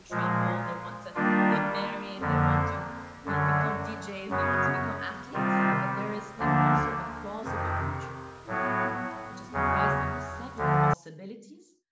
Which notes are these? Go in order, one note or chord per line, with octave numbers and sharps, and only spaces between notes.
A#2 F3 G#3
D#3 G3 A#3 D4 F4
F2 D3 F3 A#3
F#2 D3 F#3
F#2 C#3 F#3 B3
C3 D#3 G3 C4 F4
D2 D3 F3 A#3 D4
F2 C3 D#3
A2 F#3 B3
E2 C#3 F#3
D2 D3 F3